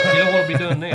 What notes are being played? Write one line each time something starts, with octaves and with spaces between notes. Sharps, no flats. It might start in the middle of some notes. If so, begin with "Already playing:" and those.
Already playing: C#5